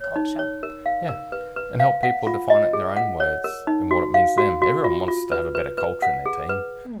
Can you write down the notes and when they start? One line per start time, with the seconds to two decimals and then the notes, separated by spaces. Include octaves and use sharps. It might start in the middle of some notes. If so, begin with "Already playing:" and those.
Already playing: C#5
0.16 D#4
0.39 C#5
0.63 A#4
0.86 F5
1.09 A#4
1.32 B4
1.56 B4
1.80 F5
2.03 F#5
2.27 F4
2.50 D#5
2.73 G#4
2.96 F#5
3.20 C#5
3.44 A#4
3.67 D#4
3.91 F#4
4.14 F5
4.38 F#4
4.62 F#4
4.84 F4
5.08 F4
5.32 B4
5.55 B4
5.78 B4
6.02 F#5
6.26 G#4
6.49 B4